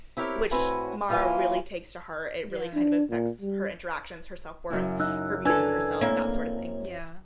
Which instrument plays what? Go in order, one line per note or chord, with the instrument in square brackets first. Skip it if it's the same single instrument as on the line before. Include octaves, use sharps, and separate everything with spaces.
[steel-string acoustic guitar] C4 E4 G4 A#4 C#5
A2 C4 F#4 B4 C#5 G#5
F#2 E3 F3 A#3 F4 G#5
[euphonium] D4
A#2
G3
[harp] F#2 C#3 E4
[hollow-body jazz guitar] D#4 [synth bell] E6 F#6
[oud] E3 [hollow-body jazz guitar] D4 A4 [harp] B4 [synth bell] G#5 E6 G#6
[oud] A#3 E4 [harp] C4 [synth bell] C#5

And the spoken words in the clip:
which Mara really takes to heart. It really Yeah. kind of affects her interactions, her self worth, her views of herself, that sort of thing. Yeah.